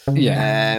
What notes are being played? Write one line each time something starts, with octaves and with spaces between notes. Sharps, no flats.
C#3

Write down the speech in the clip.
Yeah.